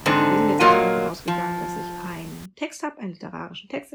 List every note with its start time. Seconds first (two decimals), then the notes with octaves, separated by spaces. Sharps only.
0.06 G#2 D3 C4 D#4
0.60 A#2 F#3 A#3 F4 A#4 D#5
1.28 F3